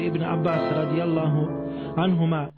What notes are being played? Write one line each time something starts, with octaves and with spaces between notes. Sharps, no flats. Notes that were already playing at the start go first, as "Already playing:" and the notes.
Already playing: A2 F3 A3 C4
A2 F3 A3 C4
E5
A2 F3 A3 C4 D#5
A2 F3 A3 C4
D2 C#3 E3 A3 C#4
D2 C#3 E3 A3 C#4 D5
D2 C#3 E3 A3 C#4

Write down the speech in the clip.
Ibn Abbas radijallahu anhuma,